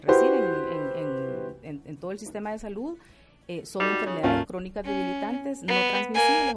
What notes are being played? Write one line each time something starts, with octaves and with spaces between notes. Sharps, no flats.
E4 F#4 G4 B4 C5
G3 D#4 F#4 A4
C#3 C#5
D2 G#2 C3 A3 A#3 C#4 F4
C#4
B3
A#3 G#5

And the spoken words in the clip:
reciben en, en, todo el sistema de salud eh, son enfermedades crónicas debilitantes no transmisibles,